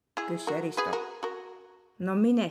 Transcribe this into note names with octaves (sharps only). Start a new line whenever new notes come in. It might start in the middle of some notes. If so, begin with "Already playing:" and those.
E4 G#4
F#4 A#4
G#4 B4
F#4 A#4
F#4 A#4